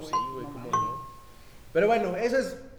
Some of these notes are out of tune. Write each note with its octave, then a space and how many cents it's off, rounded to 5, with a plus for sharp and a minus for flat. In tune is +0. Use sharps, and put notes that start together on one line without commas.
C6 -25
C6 +45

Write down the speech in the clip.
pues sí, güey, cómo mames. no. Pero bueno, eso es